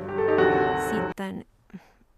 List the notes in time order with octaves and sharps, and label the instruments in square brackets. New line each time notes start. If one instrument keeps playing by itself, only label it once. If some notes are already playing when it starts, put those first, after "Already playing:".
Already playing: [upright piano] G1 G2 F#3
G4
A4
D#4 G4
D2 C3 D#3 F#3 F#4 A4
F#3